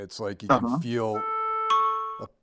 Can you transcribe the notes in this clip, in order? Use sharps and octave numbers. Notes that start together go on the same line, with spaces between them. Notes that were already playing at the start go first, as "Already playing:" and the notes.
A4
C#6